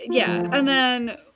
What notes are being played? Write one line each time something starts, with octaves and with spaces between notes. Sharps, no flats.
F4
A3
F3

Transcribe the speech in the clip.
Yeah. And then,